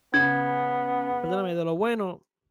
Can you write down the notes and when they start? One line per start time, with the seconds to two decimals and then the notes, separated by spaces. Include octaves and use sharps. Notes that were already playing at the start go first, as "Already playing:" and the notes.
0.14 C#3 B3 G#6